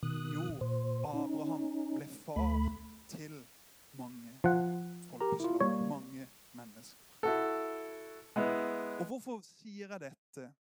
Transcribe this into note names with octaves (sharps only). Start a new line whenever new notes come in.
B2 D#3 D#6 F#6
A#2 C5
C#4 D#4
D2 A3 B5
F3 F#5
G4 A#4 A#5
E4 F4
G3 A#3 C#5
E4 F#4 A4
G#3 B3 E4